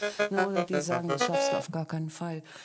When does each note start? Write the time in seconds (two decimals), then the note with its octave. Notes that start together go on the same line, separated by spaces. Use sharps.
0.02 G#3
0.19 G#3
0.37 F#3
0.55 F3
0.73 D3
0.90 B2
1.09 C#3
1.20 B3
1.33 C#4